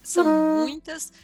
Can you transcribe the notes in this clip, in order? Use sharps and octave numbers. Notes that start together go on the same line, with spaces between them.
F4
D#4